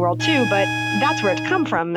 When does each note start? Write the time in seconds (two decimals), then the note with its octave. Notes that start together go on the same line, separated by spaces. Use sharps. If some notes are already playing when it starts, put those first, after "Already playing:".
Already playing: A#2 D#4
0.19 D#4 G#5
0.57 D#4
0.94 D#4
1.32 D#4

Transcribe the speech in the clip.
world too, but that's where it's come from.